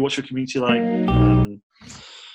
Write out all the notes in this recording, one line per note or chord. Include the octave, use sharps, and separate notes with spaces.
F#3 A#3 D#4
B1 G4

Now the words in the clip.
What's your community like? Um,